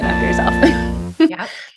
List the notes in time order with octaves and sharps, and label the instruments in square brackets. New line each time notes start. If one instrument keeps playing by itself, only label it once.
[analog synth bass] B1 [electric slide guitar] F2 [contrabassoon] A#2 [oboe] A5